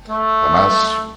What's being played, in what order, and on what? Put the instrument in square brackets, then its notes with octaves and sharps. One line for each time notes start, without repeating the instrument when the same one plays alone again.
[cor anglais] A3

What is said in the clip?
Además,